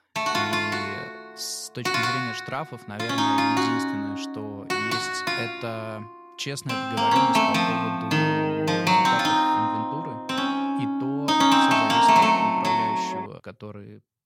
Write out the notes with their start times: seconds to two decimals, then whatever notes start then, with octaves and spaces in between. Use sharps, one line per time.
0.16 A3
0.26 F#4
0.35 F4
0.53 F4
0.72 F#4
1.85 F#4
1.94 F4
2.03 F#4
2.99 F4
3.09 C#4
3.18 D#4
3.38 F4
3.57 F#4
4.70 F#4
4.91 F#4
5.27 F4
6.69 C4
6.97 A#3
7.11 C4 C#4
7.35 A3
7.54 F3
8.11 D#3
8.67 F3
8.87 F#3
9.05 C4
9.19 F4
9.25 D#4
10.29 C4
10.37 C#4
11.28 D#4
11.40 C#4
11.51 C4
11.71 A3
11.90 A#3
12.08 A3
12.16 F#3
12.22 A3
12.65 F#3